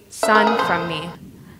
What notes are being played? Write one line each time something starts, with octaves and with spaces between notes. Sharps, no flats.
E5
A#4
G#4
C5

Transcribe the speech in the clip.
son, from me.